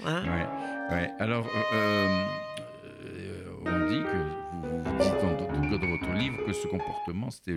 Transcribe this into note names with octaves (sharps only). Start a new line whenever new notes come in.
G#2 D3 E3 C#4
A#3 D5 G5
D#5 C6
D#4 A#4
G4
B3
C2
D5
G#4
C#3
D2
D7
C#7
C#2
D7
G#4
G#5